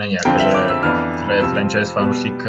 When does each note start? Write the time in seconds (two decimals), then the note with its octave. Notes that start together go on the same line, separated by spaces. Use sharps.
0.25 F2 D3 F3 C4 G5
0.40 E5
0.54 D6
0.68 E6
0.83 F2 E3 B3 D4 F6
1.41 C3 F3 C4 E6
1.99 B2 G3 B3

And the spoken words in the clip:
není akože franchise fanúšik